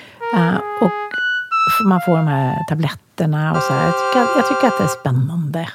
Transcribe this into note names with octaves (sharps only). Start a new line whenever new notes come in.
A#4
G#4
F#6
E6
F5
A5
G4 C5 F6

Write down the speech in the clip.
Eh, och man får de här tabletterna och så här. Jag tycker, jag tycker att det är spännande.